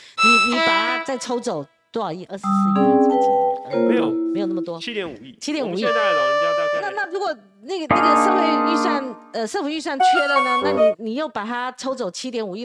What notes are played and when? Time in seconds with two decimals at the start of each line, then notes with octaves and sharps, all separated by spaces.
0.19 E6
0.54 E4
2.43 G3 D#6 E6
2.76 C4 C#4 G#4 D5 G5
3.10 B4 G5 A5
3.70 A#3 F4 A#4 C5 C#5
3.87 E4
5.82 D5
7.91 A#3 D4 D#4 F4 G#4
10.00 F#5
10.16 F6
10.36 C#6
10.61 G2
10.77 D#5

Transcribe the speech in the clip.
你你把它再抽走多少亿？二十四亿还是不几亿啊？呃，没有没有那么多，七点五亿，七点五亿。现在老人家大概那那如果那个那个社会预算呃社府预算缺了呢？那你你又把它抽走七点五亿？